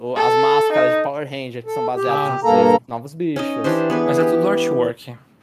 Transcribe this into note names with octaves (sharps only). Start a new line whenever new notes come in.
A4
D#4
A4
G4
G2 A#3 A4 A#5
C#4 D#4 D#5
E3 D4 G4 C5
B3 G#4 B4
G4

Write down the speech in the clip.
as máscaras de Power Ranger que são baseadas Ah. nos três novos bichos. Mas é tudo artwork.